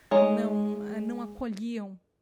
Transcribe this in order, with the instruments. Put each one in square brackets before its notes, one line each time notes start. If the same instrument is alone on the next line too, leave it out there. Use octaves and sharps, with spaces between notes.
[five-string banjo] G#3 D#4 G#4 C#5 A#5